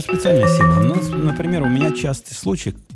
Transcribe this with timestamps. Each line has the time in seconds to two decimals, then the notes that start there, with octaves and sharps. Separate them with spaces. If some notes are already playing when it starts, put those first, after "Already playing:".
0.09 F#4
0.25 C5
0.43 E3
0.61 E3
0.77 E3
0.95 D#4
1.13 F#4
1.29 B3
1.47 B3
1.64 B3
1.81 F#4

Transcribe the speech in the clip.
специальный символ. Ну, например, у меня частый случай,